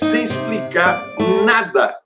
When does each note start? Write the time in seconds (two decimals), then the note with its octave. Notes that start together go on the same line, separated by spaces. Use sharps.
0.02 D#4
0.30 C3
0.86 D5
1.20 A3